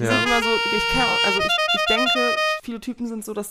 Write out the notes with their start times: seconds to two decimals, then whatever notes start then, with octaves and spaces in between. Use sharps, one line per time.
0.09 F4
0.25 G#4
0.42 A#4
1.39 D#5
1.49 F5
1.58 D#5
1.68 F5
1.77 D#5
1.87 F5
1.96 D#5
2.06 F5
2.15 D#5
2.36 D#5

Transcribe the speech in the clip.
Die ja. sind immer so, ich kann auch, also ich, ich denke, viele Typen sind so, dass